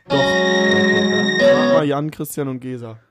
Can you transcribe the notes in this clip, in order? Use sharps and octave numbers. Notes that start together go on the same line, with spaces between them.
F#3 G#3 C#4 A#6
B3 C#5